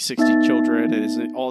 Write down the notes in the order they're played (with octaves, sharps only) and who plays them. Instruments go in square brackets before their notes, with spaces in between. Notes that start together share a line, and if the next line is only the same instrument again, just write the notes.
[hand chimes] B3 D#4 E5 A6